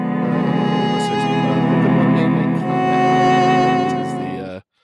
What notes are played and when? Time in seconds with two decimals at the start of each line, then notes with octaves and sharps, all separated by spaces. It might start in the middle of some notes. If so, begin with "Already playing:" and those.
Already playing: D3 F3 G#3 B3
0.39 G#4
1.15 C3 E3 G#3 B3
2.66 C#3 E3 A3 C4 F#4